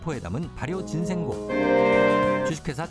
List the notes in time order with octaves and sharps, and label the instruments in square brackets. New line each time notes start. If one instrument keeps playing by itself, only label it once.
[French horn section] G#2 G#3
[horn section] C3 G3 C5 [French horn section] A#3 D4